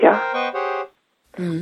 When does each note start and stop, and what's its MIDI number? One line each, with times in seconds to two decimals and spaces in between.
0.12 0.33 70
0.12 0.33 72
0.12 0.33 79
0.34 0.48 59
0.34 0.48 71
0.34 0.48 72
0.34 0.48 75
0.34 0.48 79
0.34 0.48 85
0.54 0.81 67
0.54 0.81 68
0.54 0.81 72
0.54 0.81 73
0.54 0.81 78